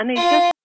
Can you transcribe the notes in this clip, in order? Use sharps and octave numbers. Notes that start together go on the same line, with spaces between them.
F4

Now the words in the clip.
And they just